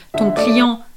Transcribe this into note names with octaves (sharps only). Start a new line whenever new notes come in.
D3 E5
A3 D5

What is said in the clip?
ton client